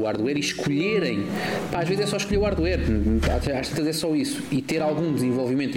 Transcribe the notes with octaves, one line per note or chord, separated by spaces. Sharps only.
F#3
F#3
F#3
D5
F3
G#3
F#5
D#3
D3
G4
D1
F#2 F#3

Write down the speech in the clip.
o, hardware e escolherem. Pá, às vezes é só escolher o hardware, às vezes é só isso, e ter algum desenvolvimento